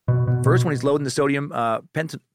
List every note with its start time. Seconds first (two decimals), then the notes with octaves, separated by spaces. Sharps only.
0.08 B2
0.27 B2
0.46 B2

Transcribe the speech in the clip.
First, when he's loading the sodium uh, pent-